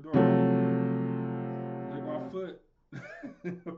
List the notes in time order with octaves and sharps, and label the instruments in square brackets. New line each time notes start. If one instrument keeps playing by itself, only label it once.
[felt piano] C3 F3 F#3 A3